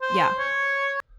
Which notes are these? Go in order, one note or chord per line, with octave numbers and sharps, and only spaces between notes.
C5
C#5